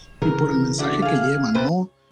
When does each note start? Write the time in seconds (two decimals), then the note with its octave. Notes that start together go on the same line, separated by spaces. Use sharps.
0.22 C#3 E3 A#4
0.78 A3 D4 F#4
1.02 G#4 F5
1.54 C3 B4 C5